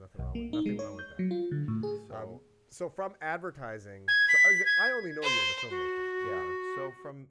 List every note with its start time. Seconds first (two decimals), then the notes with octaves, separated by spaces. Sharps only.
0.19 B1
0.35 A#3
0.53 D#4
0.66 G#3
0.79 C#5
0.99 G6
1.19 F#3
1.31 F4
1.51 D3
1.68 A2
1.83 G#4
4.08 G#6
4.29 B6
4.65 G#6
5.22 C5
5.70 F#4